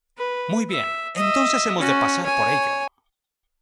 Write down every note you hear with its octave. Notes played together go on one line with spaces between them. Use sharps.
B4
E5
D#5 E5
C#4 F#4
C#5 G#5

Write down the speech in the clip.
Muy bien, entonces hemos de pasar por ello.